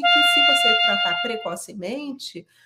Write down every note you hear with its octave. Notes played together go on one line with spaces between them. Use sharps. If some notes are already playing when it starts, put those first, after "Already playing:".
F5